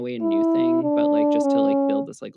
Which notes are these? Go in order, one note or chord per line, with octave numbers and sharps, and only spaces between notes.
E4
D4
C#4